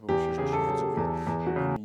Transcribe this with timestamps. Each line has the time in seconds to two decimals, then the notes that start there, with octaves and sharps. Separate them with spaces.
0.09 E2 G4
0.38 C#3 G#4
0.53 A4
0.68 F#3 G#4
0.83 G4
0.87 G#4
0.97 E2
1.07 A4
1.27 E2 G#4
1.47 F#4
1.56 C#3